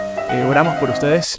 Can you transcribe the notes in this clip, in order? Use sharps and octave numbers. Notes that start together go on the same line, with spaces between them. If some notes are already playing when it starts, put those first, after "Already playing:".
Already playing: G2 D#5
G3 E5
F#5
D3 F5
F#5
C4 F5
D#5
G#1 D#5
D#5